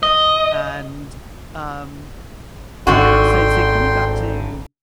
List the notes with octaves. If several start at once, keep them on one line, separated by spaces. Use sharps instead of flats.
D#5
G#1 G#2 D3 F#4 G5 C6